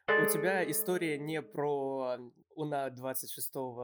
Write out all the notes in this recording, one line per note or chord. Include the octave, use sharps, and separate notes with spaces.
G#3 G#4 A4 D5